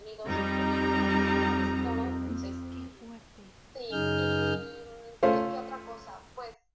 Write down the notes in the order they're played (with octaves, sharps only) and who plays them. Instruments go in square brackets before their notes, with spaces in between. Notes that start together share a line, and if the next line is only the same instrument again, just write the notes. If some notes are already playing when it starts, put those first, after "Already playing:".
[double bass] F2 C4 [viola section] G3 D#4 A#5
[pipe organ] F#2 C#3 D#4 G#4 F6 G6
[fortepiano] A3 C#4 F4 C5